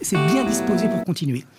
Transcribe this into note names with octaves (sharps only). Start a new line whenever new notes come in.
A2 G3 F#4 F5
F#3 B3 E4
A#3 E5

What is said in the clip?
bien disposé pour continuer.